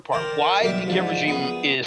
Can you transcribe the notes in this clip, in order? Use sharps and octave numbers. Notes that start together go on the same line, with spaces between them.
A#4 C5 D5 G5
B1 G3 E5 D6
G#2 F3 D4
B3 G#4